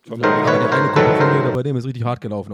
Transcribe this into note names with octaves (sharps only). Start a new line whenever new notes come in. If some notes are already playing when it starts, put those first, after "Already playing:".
G#2 D#3 F#3 A3 A#4 C5
B4 C#5
A#4 C5
G#2 D#3 F#3 A3 A4 B4
A#4 C5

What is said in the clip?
aber der eine Kumpel von mir, der bei dem ist richtig hart gelaufen.